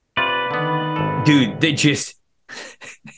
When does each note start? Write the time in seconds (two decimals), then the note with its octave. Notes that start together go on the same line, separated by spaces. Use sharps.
0.17 C3 F4 B4 D5
0.51 D3 D#3 B3
0.96 G#1 A4